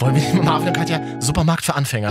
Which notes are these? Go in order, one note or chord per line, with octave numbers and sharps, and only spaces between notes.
B2 A3 C#4 E4 G#5
F#5
G#5
G#5
F#5
G#5